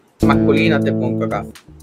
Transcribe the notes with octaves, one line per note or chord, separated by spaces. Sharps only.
A2 E3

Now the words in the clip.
masculinas de CONCACAF.